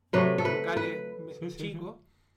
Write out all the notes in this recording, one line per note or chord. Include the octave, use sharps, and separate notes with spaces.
C3 F#3 A3 B4
A4
B4
B4